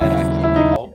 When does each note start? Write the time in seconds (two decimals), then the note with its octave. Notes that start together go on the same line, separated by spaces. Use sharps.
0.01 D#2 C#3 F#3 E4
0.43 E4
0.56 D#4